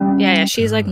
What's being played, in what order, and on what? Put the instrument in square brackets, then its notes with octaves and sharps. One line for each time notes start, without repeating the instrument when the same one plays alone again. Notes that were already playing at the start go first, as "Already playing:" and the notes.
Already playing: [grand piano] G3 [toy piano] C#4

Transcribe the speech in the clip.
yeah, yeah. She's like Uh.